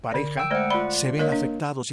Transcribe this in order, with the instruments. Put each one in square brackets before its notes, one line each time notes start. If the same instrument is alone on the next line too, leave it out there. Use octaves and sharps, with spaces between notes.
[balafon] D3 D5
[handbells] G5 E6 D7
[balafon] G#3 C5 D5 [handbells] A3 F#5
[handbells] F4 D5 [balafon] B5
[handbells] A#3 [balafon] A#4 C#5 D#5
[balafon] D4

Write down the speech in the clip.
pareja, se ven afectados.